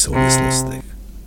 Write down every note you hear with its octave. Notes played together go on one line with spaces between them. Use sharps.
C3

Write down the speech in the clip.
souvislostech.